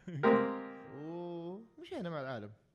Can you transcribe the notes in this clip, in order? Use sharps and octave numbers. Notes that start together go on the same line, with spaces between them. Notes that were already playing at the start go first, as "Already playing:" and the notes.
G#3 A#3 C4 G4 A#4